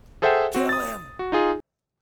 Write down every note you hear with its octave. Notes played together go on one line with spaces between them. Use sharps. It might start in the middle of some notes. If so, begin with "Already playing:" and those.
G#4 A4 C5 E5 F#5 G5
C4 F#4
D#6 A6
F#4
D#4 F4 G#4